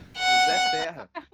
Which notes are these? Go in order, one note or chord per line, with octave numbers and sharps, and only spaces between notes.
F#5